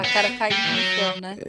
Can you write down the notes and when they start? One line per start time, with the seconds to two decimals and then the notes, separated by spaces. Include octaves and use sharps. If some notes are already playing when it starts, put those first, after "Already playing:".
0.05 B3
0.51 G3
0.64 E3
0.74 F#3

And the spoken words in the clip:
A cara caindo no chão, né?